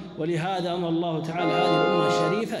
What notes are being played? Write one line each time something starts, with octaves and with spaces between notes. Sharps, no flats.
G#3 C4 F4 D#5 F5